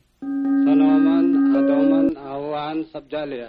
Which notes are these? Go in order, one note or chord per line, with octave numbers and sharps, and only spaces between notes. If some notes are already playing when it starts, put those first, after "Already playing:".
C#4
C#4
C#4
C#4
C#4
C#4
C#4 C#5
C#4